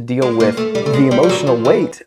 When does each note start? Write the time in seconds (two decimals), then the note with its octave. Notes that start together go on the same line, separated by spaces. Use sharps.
0.22 G#3
0.40 A#3
0.57 A3
0.75 G3
0.86 A3
0.93 G#3
1.11 G3
1.23 G3
1.29 F#3
1.47 F3
1.65 E3